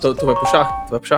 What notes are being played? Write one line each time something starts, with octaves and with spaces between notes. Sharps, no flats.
C#5
A#5
C#6
G5